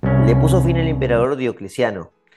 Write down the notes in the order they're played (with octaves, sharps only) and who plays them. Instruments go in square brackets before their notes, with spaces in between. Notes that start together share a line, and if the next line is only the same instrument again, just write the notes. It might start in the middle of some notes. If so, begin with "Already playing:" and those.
[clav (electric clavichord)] C2 C#4